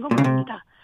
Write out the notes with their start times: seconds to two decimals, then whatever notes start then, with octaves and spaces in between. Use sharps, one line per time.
0.11 A#2
0.18 C#3
0.24 C3